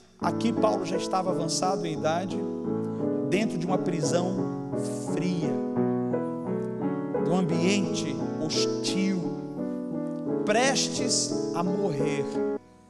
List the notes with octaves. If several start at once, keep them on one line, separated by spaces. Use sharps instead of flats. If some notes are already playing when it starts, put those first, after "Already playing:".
A2 E3 A3 D4
F#3 C#4 E4 A4
A3 E4 B4
C#3 E3 G#3 D4 A4
G#3 C#4 G#4
A2 G#3 C#4
F#3 B3 E4 G#4
A2 E3 A3 C#4
D3 G#3 B3 D4 G#4
E3 G#3 B3
D3 G#3 C#4
B2 G#3 C#4 E4 B4
C#3 F#3 C#4 F#4
B2 G#3 D4 F#4
D3 F#3 C#4
G#3 B3 F#4
B2 F#3 B3 F#4
E3 B3 E4 B4
B2 F#3 A3
D3 F#3 C#4
F#3 A3 C#4 G#4 B4
A2 G#3 B3 E4 G#4
A2 E3 G#3
B2 A3 C#4 F#4
B2 A3 E4 A4
A3 C#4 E4
D3 F#3 C#4
F#3 B3 D4
E3 B3 D4
D3 A3 C#4 E4 G#4
E3 G#3 B3
B2 G#3 D4 A4
D3 A3 E4 G#4
D3 A3 D4 G#4
A3 C#4 G#4 B4
G#3 C#4 G#4